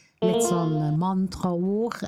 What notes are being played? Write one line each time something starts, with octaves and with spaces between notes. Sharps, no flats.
A3
A#3
F4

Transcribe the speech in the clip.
Litt sånn mantraord.